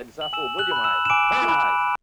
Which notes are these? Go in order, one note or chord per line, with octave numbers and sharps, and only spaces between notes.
F#7
G#5 E6 E7
F#6 F#7
B5 F#6
E6 E7
E7
G#5 D6 D7
B5 F#6